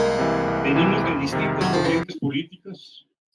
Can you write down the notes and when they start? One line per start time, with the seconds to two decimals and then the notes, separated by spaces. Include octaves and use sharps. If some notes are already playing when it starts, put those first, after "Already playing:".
Already playing: C2 G#3 A#3
0.19 C3 E3
0.48 C2
0.76 C3 E3
1.04 F2
1.32 C3 D#3
1.61 F2 F#3
1.73 F3
1.85 E3